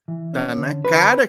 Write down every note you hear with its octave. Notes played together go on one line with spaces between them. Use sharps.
E3
C#4
D3
D3 B4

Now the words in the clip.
tá na cara